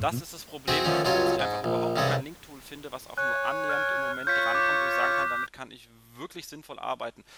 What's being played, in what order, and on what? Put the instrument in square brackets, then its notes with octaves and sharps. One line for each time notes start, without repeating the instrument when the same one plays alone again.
[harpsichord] C4 F#4 G#4 E5
D3 D#3 F3 A3 C#4
C#2 G2 F#3 F4 C#5 G#5
G#2
A#1
C2 G2 C#3 G#3 A4
[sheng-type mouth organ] C#5 G#5 [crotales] F#6
[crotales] F6
[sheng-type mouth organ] F4 C#5 C#6 [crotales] G6 B6
[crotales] D6